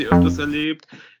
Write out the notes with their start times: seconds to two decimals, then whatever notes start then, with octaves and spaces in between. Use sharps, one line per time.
0.11 F2